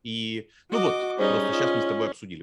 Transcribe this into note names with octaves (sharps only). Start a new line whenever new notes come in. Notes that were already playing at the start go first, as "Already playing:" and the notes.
F#4 D#5 D6
G3 C#4 D#4 G#4 C5 D5 D#5
F4 D#5